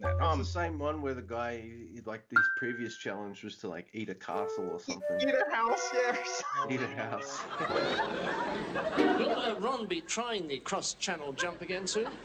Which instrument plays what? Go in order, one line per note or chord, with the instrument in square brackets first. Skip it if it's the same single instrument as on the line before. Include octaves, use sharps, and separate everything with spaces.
[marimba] F2 C#5 D6
[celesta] F6 G6
[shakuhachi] A4
D5
[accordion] F#4 B4 F5
C#3
[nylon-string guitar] E4 F4 G4 G#4 A#4 C#5
[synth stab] C4 D4 D#4 F#4 G4 A#4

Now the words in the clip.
that That's um the same one where the guy, he- he- like, his previous challenge was to like eat a castle or something, eat a house yeah eat a house. Will uh, Ron be trying the cross-channel jump again soon?